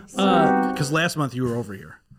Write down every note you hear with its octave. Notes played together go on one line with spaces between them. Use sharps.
G3 B3 C4 D#4 F#4 G4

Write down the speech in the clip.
Uh, Because last month you were over here.